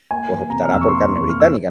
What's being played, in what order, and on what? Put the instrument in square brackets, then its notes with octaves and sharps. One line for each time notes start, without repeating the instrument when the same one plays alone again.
[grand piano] A#3 G#5
E3
C3 A#5
F6
F2 E6
C#6
A#3 C6
E3
C#6
A#3 F6
E6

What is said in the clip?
pues optará por carne británica.